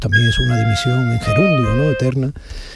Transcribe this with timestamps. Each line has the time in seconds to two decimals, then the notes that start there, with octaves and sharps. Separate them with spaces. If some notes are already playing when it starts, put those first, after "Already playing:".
0.13 G#6
0.51 F5
1.23 D#5
1.64 C5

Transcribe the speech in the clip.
también es una dimisión en gerundio, ¿no? Eterna.